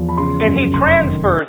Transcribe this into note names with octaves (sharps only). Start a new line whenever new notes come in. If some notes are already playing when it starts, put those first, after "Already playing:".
Already playing: E2 F3
B5
C#3 C6
F#2
F1 C6
D#3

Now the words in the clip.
And He transfers